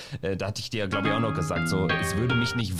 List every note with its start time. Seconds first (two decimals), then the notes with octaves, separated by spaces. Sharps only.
0.92 C#4
1.05 D#3 G#4
1.56 E2 F5
1.89 G4 C#5 D#5
2.30 A#4